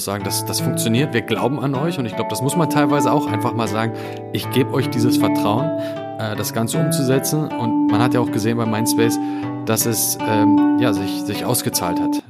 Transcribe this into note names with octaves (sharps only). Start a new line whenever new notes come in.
A2
E3
G3
C#4
F#3
A3
D4
A4
A2
G3
B3
A2
D3
A3
E4
G4
C#3
E3
G3
D4
B2
G3
D4
G4
B2
G3
D4
F#4
F#3
B3
D4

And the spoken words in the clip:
sagen, dass das funktioniert. Wir glauben an euch und ich glaube, das muss man teilweise auch einfach mal sagen. Ich gebe euch dieses Vertrauen, äh, das Ganze umzusetzen. Und man hat ja auch gesehen bei Mindspace, dass es ähm, ja sich sich ausgezahlt hat,